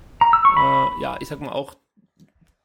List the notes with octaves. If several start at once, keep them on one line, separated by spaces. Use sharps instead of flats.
A#5
E6
C#6
B5